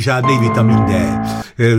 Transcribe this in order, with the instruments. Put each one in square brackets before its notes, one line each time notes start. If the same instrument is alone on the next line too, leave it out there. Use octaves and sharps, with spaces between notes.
[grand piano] A2 C6
A2
A1